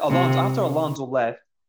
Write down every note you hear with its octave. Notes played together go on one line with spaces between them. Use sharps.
C3